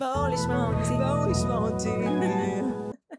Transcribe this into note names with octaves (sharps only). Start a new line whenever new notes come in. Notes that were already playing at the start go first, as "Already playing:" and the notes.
E2 B2 A3 A4
B4
C#5
E2 B2 A3 D#5
A2 F#3 B3
A2 F#3 B3 D#5
G#5
A5
A2 G#3 B3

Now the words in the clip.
בואו לשמוע אותי. בואו נשמע אותי.